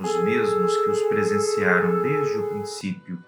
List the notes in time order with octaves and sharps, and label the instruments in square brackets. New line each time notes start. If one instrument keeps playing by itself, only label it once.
[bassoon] G#4 [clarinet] A4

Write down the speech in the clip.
os mesmos que os presenciaram desde o princípio